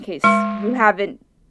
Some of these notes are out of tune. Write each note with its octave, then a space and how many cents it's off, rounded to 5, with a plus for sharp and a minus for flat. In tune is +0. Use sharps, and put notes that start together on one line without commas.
G#3 +0 C6 +45